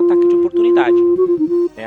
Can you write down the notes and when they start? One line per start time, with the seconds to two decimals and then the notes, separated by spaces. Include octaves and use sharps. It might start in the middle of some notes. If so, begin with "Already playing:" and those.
Already playing: F4
0.53 F4
0.85 F4
1.17 F#4
1.27 F4
1.39 D#4
1.49 F4